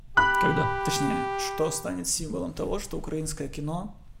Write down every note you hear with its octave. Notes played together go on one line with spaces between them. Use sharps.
G4 B5 F#6